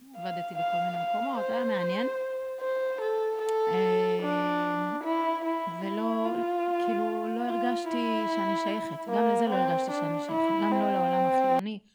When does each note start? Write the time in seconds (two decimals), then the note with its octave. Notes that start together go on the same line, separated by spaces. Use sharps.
0.16 F5
0.58 F5
0.98 F5
1.38 C5
2.60 C5
3.01 A4
3.42 A4
4.23 D4
5.04 E4
5.45 E4
5.85 E4
6.25 F4
7.47 F4
7.88 E4
9.09 A#3
9.50 C4
9.91 D4
10.32 E4
10.71 C4